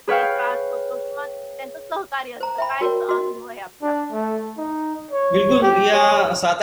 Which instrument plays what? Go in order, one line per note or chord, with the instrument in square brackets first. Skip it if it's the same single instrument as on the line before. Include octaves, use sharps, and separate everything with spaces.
[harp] G#4 B4 C#5 F5 G5
[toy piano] C5 A#5
E5 G5 B5
F#4 A#4 C#5 D5 G5
F#4 D#5
[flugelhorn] D4
A3
D#4
C#5
G4
C#5